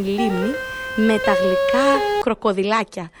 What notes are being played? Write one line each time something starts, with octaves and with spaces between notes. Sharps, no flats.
G4
A#4
C5
C5
C#5
G#4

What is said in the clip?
λίμνη με τα γλυκά κροκοδιλάκια,